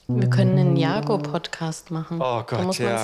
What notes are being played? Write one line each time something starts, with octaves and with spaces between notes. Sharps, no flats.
B2
C#3
D3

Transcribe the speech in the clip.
Wir können einen Jago-Podcast machen. Oh Gott, da muss man ja.